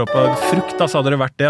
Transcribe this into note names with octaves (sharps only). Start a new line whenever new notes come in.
D5
D#4
A4
C#5
F#4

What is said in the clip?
opp av frukt, da, så hadde det vært det.